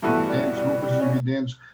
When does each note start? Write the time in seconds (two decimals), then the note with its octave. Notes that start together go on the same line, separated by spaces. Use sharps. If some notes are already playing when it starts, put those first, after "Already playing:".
0.02 G2 E3 A3 B3 F#4 B4
0.29 G3
0.56 G3
0.82 G3
1.01 C#4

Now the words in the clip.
dividendos. Lucros e dividendos